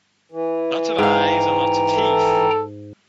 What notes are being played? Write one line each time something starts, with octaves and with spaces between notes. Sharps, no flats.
E3
G#2 F5 G5 A#5
A4